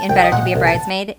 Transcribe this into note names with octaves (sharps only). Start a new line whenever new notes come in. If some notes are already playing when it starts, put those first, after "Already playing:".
Already playing: A5
C2 G5
D#5
A#2 F#5
C2
A5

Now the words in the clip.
in Better to Be a Bridesmaid